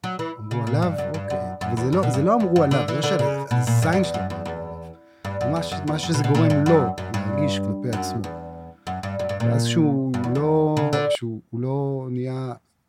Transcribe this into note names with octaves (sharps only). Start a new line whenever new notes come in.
F#3
E3
C#3
A#2
G2
F#2
G2
F#2
F#2
E2
G2
B2
G2
E2
F#2
D3
E3
D3
C#3
B2
A#2
G2
F#2
E2
F#2
E2
E2
G2
F#2
E2
F#2
E2
F#2
B2
B2
A#2
G2
F#2
F#2
G2
F#2
E2
F#2
G2
F#2
G2
A#2
G2
E2
E2
C#3
D3